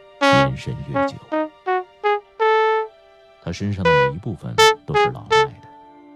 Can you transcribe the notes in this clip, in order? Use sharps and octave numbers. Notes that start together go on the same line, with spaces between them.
C#4
C#4
D#4
F#4
G#4
A4
B4
A4
G#4
A4